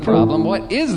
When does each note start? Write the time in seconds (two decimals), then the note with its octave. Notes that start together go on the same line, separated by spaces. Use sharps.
0.07 A3
0.12 E3
0.18 A2